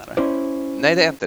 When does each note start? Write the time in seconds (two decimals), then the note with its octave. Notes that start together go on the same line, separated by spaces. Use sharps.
0.17 C#4 E4 C5 D5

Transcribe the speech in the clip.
eller? Nej, det är inte